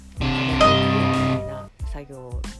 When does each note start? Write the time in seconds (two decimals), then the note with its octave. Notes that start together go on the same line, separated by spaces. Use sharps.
0.21 C3 D4
0.61 G2 G3 D#5